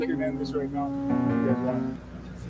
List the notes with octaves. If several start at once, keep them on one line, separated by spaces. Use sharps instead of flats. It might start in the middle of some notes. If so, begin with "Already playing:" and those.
Already playing: C4
C#3
C#4
B2
A#2
B2 B3
C3 A#3